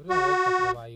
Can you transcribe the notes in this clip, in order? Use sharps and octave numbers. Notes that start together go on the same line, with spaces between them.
F#4